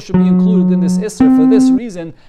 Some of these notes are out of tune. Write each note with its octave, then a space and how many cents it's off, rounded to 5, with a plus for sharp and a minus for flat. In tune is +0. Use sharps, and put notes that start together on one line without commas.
F#3 -25
C4 -10